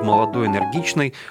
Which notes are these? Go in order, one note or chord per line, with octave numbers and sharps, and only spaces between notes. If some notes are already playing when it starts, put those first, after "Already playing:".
Already playing: E4 G#4 B4
A5
C#4 F#4
A5
G#5
C#4 F4 A#4 G5